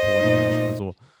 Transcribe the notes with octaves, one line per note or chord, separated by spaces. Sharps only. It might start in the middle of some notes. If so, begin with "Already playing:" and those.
Already playing: C5 D#5
A#2 A3 D#4